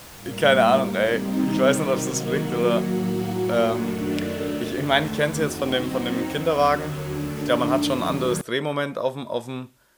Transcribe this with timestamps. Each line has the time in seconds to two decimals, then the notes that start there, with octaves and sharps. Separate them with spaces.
0.13 A2 G3 A#3
0.99 C3 D#3 G3 C4 D#4
1.85 D#3 F#3 A#3 F#4
2.72 A2 F#3 A#3 F#4
3.58 F#2 D#3 F#3 A3 D4
4.44 D#2 D3 A3
5.31 F#2 F#3 C4 D#4 F#4
6.17 D#2 D3 F#3
7.03 F#2 D#3 A3 D4
7.89 D#2 D#3 F#3 A#3